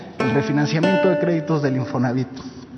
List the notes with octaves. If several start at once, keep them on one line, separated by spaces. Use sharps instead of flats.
A3
D4